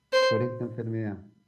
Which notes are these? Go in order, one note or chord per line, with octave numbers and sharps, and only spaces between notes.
C5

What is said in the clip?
por esta enfermedad,